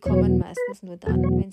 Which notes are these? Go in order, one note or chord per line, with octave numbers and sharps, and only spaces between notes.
E2 B2 F#3 C#5
B4
E2 B2 F#3 A4
C#5